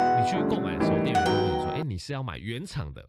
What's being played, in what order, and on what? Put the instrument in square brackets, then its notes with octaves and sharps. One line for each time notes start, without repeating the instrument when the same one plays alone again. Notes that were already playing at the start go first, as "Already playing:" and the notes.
Already playing: [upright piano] E2 B2 G#3 B3 E4 [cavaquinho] F#5
[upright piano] G2 D3 F3 A3 C#4
A2 E3 G3 A#3 D#4
[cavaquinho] F#5
[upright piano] D#3 F#3 B3 [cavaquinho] G5